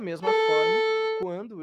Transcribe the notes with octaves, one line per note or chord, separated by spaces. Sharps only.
A4